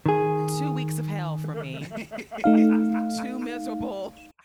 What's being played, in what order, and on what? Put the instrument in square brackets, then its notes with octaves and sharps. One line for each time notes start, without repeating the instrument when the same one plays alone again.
[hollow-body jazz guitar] D#3 G#4
[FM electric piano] A3 D#4 F5